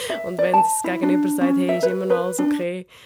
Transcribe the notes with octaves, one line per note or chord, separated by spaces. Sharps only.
E5
D5
A5
E4
D4
C#4
E5
B4
B4
D4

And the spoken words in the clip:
Und wenn das Gegenüber sagt, hey, ist immer noch alles okay,